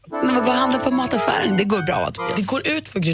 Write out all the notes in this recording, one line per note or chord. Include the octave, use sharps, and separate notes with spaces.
C4 D4 E4 A4
F#3 E4 C#5
G#4 A#4 E5 G#5
E2 G2 F#5 C6 F#6
F#5 G6
F3 A#4 B5 C6 D6 D#6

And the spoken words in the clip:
När man går och handlar på mataffären. Det går bra va, Tobias? Det går ut för Gry.